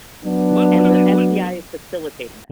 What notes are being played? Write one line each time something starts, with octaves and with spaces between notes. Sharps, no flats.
F#3 B3 D4